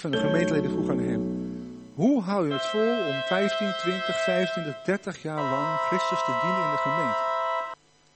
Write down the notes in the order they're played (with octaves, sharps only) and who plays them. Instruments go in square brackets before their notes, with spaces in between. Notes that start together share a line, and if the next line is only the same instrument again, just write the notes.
[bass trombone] B1 [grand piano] A3 C#4 C#5 [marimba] A4
[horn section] C5 E5
[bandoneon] C5 E5 A#5 B5